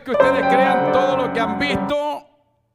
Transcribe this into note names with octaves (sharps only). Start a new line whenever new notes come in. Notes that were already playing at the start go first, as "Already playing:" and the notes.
D5
F#2 C5
G5
G3
F#5
D3
D5
F#2
F#2
G3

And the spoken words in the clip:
que ustedes crean todo lo que han visto